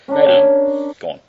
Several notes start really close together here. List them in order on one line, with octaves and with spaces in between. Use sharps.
C#4 D4 A#4